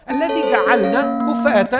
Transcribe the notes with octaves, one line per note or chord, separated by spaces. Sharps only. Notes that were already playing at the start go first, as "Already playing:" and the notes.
C#4 A5
A4 C#5
A4 C5
C#5
C#4 C#5
C#4 F5
A#3
A#3
A#3